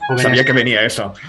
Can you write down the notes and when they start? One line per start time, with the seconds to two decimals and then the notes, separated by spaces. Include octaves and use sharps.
0.01 G#5
0.10 F#6
0.19 A#6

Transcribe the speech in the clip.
Sabía que venía eso.